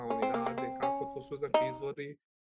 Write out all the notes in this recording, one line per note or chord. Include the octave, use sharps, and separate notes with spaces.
C#4
C4
A#3
A#3
C4
C#4
D#4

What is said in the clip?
oni rade, kako to su znači izvori